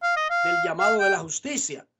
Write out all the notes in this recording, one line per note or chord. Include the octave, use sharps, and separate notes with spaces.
F5
D#5
F5
F5
G5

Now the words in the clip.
del llamado de la justicia.